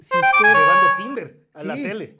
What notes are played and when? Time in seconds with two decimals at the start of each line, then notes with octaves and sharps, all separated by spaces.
0.12 C5
0.23 G5
0.33 D6
0.44 G#5
0.54 C#5